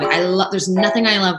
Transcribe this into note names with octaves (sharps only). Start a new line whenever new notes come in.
F4 G#4 D5 G5 C6 E6
F4 C#5 E5 G5 G#5 A#5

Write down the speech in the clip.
it. I love there's nothing I love